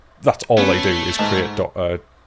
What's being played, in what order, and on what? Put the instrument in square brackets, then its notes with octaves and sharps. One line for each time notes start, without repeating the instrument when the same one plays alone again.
[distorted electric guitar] A3 [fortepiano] B3 C#4
[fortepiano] G#2 D#5 A5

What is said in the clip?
that's all they do is create doc, uh,